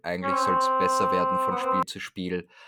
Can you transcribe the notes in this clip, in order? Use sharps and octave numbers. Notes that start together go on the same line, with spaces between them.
C#4
C4
B3
C4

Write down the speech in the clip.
Eigentlich soll es besser werden von Spiel zu Spiel.